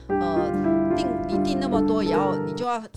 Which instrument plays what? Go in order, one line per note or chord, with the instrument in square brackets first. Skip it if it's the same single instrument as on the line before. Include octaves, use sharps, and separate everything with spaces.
[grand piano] G2 [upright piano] G4
[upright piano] F4
[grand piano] D3 G3
[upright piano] E4
[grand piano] G2 [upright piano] F4
[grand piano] D3 G3 [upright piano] F4
[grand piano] G2 [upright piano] A4
[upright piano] A4
[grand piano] D3 G3 [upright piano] A#4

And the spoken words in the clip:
呃，定你定那么多，也要你就要